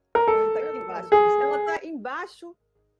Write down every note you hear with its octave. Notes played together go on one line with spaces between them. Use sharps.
A#4
A4
G#4